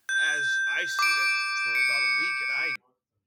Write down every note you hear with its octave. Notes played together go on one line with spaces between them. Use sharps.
G6
D6 D7
C#7